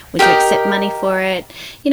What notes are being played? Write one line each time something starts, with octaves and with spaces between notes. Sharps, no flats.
G4 A#4 D#5 G5